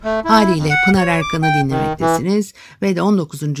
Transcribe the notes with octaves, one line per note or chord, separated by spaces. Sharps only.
A3
E4
F2
F#5
C#5
D6
G5
D#3
E3